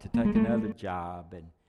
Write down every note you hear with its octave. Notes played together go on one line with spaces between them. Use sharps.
A#3
G#3
A3